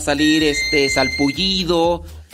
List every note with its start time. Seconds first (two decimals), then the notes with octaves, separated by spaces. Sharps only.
0.18 A#6
0.54 C7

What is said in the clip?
salir este salpullido.